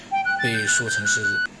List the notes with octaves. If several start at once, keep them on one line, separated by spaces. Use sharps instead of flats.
G5
F#6
A6
G6
F#6
G6
F#6
F#6